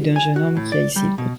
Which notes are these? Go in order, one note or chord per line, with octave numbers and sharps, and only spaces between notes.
G#5
F#4
A2
D5
G3
B2